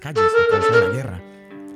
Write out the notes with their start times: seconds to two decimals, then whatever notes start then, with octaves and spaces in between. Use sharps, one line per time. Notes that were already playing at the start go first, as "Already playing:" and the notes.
0.16 A4
0.33 A#4
0.50 A4
0.61 A4
0.73 A#4